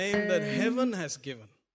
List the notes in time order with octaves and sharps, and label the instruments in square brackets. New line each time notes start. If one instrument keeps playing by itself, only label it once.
[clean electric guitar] G#3
[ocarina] B3